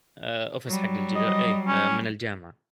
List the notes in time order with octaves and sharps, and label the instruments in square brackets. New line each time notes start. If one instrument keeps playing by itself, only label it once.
[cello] F#3 G3
[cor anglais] D#5
C#4